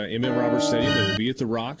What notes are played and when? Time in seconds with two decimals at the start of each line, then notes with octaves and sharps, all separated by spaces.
0.23 B2 D#3 D4
0.82 G#2 F3 D#5 F#6 G6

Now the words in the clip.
MM Roberts Stadium. They will be at the Rock.